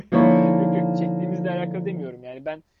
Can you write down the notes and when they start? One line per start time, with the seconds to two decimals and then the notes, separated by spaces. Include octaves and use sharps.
0.12 D3 F3 A#3 D#4 E4 C#5